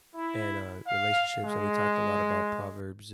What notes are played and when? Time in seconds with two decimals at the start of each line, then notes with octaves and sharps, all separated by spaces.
0.15 E4
0.87 F5
1.44 G#3